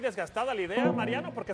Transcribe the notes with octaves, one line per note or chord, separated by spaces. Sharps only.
B3
F3
A#2